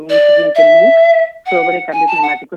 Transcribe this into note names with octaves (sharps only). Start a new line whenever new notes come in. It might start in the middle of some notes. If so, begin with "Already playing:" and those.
D5
E5
F#5
G#5
A5
F#5